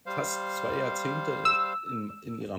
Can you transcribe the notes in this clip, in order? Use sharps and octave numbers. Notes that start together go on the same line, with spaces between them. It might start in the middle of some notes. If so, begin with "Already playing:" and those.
G3 C5 F5
E6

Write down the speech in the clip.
fast zwei Jahrzehnte in, in ihrer